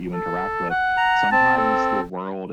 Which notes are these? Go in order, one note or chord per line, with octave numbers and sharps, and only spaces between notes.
A4
F#5
A#5
C4 A5
A4